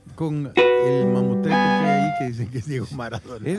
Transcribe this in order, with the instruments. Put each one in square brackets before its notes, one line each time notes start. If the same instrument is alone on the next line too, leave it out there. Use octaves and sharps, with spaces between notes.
[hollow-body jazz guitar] F#4 B4
[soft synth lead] G3
[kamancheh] B3 G#5
F5